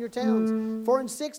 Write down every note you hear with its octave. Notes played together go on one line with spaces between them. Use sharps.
A3